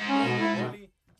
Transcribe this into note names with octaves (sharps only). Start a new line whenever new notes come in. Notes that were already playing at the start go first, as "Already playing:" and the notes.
Already playing: G#2
C#4
B2
E4
B2